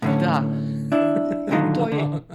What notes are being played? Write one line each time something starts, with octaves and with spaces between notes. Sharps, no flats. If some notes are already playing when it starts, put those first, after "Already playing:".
A2 D3 C#4
D4 E4
A#2 D3 D#3 F#3 D#4 F4
D3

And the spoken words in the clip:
Da. I to je,